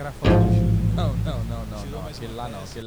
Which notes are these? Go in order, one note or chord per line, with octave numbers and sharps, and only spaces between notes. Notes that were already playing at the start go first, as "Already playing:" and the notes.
A1 G#2 F3